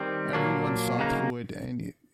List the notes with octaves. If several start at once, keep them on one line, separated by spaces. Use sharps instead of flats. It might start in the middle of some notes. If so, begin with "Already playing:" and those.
Already playing: D#3 G3 C4
A#2 F#3 A#3 D4
C#3 F#3 A#3 D#4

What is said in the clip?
Everyone saw through it, and